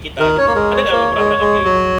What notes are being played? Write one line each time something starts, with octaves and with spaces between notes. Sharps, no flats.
D#3 A#4
C#4 C#5
A#3
G#3 A#4
C#5
A#3
G#3
G#3
F#3